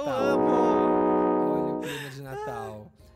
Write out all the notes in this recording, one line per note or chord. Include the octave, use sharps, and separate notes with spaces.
F#3 B3 D#4 G#4